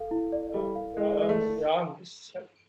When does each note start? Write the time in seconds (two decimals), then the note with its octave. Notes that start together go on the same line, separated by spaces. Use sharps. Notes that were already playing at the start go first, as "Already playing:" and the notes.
Already playing: A4 F5
0.11 E4
0.32 D5
0.54 G3 A4
0.75 F5
0.97 G#3 E4
1.18 G#3 D5
1.29 A3
1.39 A4